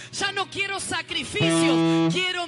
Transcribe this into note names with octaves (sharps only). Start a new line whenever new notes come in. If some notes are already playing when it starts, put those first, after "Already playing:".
E3 E4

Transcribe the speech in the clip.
ya no quiero sacrificios, quiero